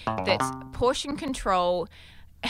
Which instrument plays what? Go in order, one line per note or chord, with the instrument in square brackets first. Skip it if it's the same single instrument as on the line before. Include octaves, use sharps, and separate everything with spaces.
[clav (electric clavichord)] A2
F#2
G#2
C3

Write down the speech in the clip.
that portion control.